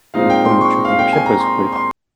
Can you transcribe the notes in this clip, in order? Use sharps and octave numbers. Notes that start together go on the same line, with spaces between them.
A#2 G#3 C4 D#4 F5
G5
C6
C#6
F5
G5
G#5
A#5
C6
C6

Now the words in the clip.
не помню, что там вообще происходит.